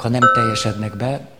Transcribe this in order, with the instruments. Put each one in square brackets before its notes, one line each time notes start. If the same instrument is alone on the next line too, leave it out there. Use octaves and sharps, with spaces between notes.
[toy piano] C5 E6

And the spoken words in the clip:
ha nem teljesednek be,